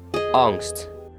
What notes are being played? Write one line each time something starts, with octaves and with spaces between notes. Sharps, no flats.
G#4 D#5